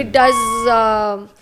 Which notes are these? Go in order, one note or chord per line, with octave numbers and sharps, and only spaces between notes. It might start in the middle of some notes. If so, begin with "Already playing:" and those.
C#6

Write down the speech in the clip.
it does uh,